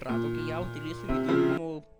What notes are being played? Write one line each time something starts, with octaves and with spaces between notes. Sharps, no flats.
A#2
C3
C#3 F3